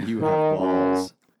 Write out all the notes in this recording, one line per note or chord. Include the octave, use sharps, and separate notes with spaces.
D#3
F#2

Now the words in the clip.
You have balls.